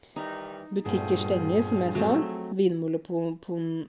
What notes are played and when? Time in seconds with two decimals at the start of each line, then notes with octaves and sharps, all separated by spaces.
0.16 D#3 E3 G3 D#4
0.86 G2 A#2 F3 G3 A3 B3 G#4
1.95 F#3 A3 C4